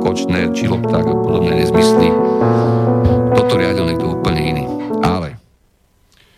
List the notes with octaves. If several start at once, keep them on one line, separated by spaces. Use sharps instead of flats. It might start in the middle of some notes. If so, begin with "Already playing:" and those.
Already playing: F#3 A#3 E4
C#4
A#3
A#2
A3
F#3
A3
F#3
A3
B3
F#3
A#2
A#2
B3
B3
B3
E4
E4
F#3
F#3
B3
D4
A3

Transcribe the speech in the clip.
Kočner, Čilopták a podobné nezmysly. Toto riadil niekto úplne iný. Ale